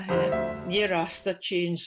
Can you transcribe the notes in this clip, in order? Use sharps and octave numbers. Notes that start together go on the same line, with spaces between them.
F2 D3 G3 C5
D2 E5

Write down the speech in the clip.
है ये रास्ता चेंज